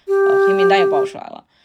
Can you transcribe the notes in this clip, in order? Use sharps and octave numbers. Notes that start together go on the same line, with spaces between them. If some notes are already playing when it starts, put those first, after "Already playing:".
G4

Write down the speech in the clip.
呃黑名单也爆出来了。